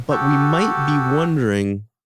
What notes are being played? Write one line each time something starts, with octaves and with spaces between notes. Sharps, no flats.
F#4 G4 A4